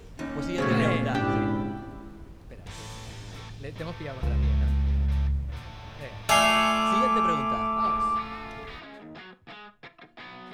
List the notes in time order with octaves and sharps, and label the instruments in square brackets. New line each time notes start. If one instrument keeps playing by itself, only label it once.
[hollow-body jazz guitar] D#2 D#4 [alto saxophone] C#4
[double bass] A#2 [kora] C#3 F#4 C#5 [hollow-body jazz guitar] A3 B3 C4
[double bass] G#1 E4 [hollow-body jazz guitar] D4 [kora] G4
[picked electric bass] C#2
[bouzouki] A3 [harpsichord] F4 G#5 C6 [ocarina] D6